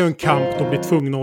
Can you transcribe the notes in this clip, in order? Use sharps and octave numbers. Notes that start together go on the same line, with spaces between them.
G#2 F3 F4
F2 D#3 F#3